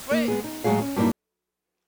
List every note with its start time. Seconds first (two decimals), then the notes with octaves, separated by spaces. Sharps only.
0.11 A#3
0.28 G#3 B3 G#4
0.44 D#4
0.64 A2 F#3 G#3 F#4 G#4 F5
0.81 C#4
0.96 G2 F#3 A#3 C4 D#4 E4